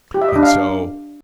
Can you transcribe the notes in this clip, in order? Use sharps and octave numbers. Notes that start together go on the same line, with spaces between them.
G4
E5
D#5
D4
F5